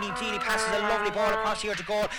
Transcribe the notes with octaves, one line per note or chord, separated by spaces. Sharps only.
B3
A3
G#3
A3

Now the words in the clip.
Neve Deely passes a lovely ball across here to goal.